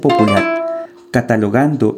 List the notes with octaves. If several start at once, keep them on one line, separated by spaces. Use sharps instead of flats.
F4
C5
D5
E4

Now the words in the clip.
popular, catalogando